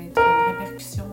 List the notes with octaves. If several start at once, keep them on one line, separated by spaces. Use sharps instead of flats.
A#4